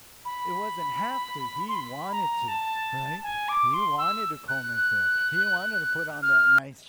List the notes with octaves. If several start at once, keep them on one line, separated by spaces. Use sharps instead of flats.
B5
C6
B5
A#5
A5
G#5
D6
C6
E6
F#6
F#6
F6